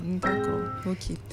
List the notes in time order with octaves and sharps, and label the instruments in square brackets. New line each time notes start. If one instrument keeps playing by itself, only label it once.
[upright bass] D1 A#1 [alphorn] G#3 [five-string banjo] C4 [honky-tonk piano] E6 G6 A#6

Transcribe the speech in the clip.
D'accord, ok.